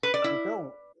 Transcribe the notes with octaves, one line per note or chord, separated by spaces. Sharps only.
B4
D5
E4